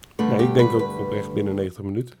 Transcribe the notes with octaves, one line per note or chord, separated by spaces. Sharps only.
G2 D3 A3 B4
G4
B4
B4